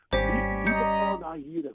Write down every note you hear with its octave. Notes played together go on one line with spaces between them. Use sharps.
G#1 G3 C#4 G4 C5
D#5 A#5 G6 C#7